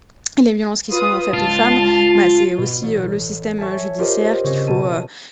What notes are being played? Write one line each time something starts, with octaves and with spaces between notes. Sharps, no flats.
F4 B4 D#6
C#2 F4 A5
B2
A1
C#5 E5 G#5 A5
F4 G4 A#4 C5 D#5
C#3 C4 C#4 D#5
B2 A5 D#7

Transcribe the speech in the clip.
les violences qui sont faites aux femmes, bah, c'est aussi euh, le système judiciaire qu'il faut, euh,